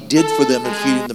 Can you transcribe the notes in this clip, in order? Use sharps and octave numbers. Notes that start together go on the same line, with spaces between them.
A4
G#3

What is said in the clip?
did for them in feeding the